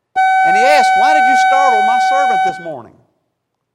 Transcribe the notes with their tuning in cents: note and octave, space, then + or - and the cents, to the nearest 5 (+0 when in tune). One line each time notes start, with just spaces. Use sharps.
F#5 +40